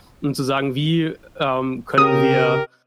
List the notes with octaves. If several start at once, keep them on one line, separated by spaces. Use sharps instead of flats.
C#3 G4 A#4 D#6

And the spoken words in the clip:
und zu sagen, wie ähm, können wir